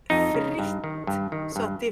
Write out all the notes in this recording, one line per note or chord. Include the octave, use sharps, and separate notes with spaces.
F2 D#4
C#3
G2
D#3
G2
D#3
G2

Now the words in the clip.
fritt så att det är